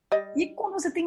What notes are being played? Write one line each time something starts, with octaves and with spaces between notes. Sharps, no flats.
G3 D#5